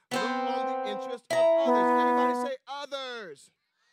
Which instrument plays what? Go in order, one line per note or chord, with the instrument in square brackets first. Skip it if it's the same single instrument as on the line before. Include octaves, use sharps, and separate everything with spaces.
[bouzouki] B3 C4 C5
E4 A#5
[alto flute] B3